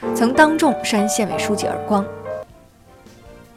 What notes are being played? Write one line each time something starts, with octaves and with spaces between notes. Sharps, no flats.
A#2 G3 A#3 A4 C5
A#4 D5
D5 F#5
D5 F#5
G2 D#3 A3 D#5 G5
D5 F#5
A#4 D5
C5 D#5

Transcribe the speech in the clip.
曾当众扇县委书记耳光。